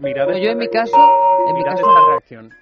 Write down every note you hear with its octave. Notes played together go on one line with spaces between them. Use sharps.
C#5
F4
A#4
F4
C#5 A#5
C#5
F4
C#5
A#4 C6